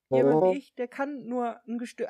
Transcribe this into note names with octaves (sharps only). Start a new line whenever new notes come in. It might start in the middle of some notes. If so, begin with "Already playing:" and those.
C3
C#3
D#3
F#3